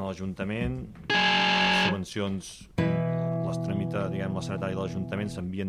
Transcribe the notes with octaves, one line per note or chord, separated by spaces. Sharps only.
F#3 G#4
B2 E3 E4 B4